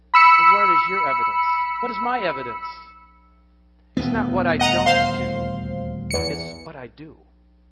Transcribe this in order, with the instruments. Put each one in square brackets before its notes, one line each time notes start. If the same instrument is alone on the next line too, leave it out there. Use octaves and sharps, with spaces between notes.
[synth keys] B5 E6 C#7
[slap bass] D#1 D2 B3
[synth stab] D#5 F#5 A#5
C5 F5 C6
E2 C#7